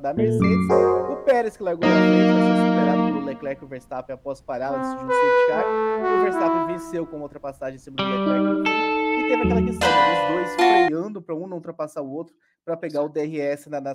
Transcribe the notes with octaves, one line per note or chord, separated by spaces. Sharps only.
A#2 A3
F#2 D6 C7
F#4 G#4 A#4 C5 C#5 D#5
F#3 A#3 D#4 D#5
C4
B4
A3
F#4
E4
G3
D#4
A4
E2 F#3 A3
D4 F4 B4 C5 F#5 B5
F4 F#4 A5